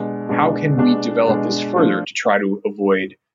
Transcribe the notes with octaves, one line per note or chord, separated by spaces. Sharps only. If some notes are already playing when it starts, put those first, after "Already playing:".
Already playing: B2 G#3 D4
B2 G#3 D4
B2 G#3 D4
B2 G#3 D4
F3 A3 D4 F4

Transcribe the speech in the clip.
how can we develop this further to try to avoid